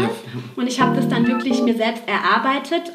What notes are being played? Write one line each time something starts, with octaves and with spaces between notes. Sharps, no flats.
D#3 G3 A#3 F4
A5 E6
A#3 C4 G#4 D5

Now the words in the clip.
Ja. Und ich habe das dann wirklich mir selbst erarbeitet.